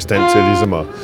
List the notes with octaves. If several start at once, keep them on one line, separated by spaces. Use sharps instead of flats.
F4